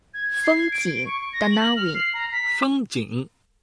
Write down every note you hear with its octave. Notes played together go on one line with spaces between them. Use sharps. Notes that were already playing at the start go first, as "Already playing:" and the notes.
G#6
C7
G#6
D7
C#6
A#6
F#7
F6
C7
A#5
B6